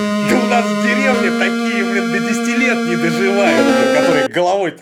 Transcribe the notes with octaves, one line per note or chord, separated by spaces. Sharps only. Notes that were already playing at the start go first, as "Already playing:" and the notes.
Already playing: G#3
A#3
E4
C#4
C4
C#4
C4